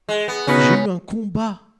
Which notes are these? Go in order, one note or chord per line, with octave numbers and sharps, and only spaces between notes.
G#3
B3
C#3 B3 C#4 D#4 F#4 B4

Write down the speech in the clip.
J'ai eu un combat